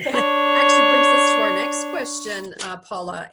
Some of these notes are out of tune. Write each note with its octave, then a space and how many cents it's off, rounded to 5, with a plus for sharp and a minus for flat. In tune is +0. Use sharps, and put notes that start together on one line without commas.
D4 +0 C#5 +5